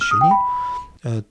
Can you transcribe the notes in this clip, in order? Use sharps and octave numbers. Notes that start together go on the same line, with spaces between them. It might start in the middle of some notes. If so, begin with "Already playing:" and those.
F6
D#6
G5
B5